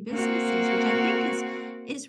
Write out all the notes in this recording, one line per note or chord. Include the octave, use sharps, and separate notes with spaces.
A#3 C4 F#4